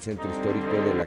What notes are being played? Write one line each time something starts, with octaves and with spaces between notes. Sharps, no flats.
D3 G3 C4 D#4
D#4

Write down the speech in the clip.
centro histórico de la